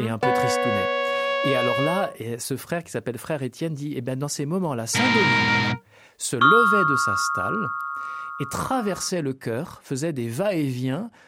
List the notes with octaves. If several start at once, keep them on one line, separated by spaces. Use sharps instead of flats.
B3 C#5
G#2 B2 A#4
C#6 D#6 F6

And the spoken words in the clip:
et un peu tristounet. Et alors là, ce frère qui s'appelle frère Étienne dit, eh ben dans ces moments-là, Saint Dominique se levait de sa stalle et traversait le chœur, faisait des va-et-vient